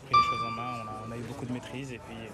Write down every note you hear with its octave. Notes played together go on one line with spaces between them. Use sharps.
D6